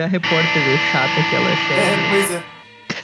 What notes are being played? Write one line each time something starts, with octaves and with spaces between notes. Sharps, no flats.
E3 D4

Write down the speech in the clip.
é a repórter chata que ela É, chama. pois é.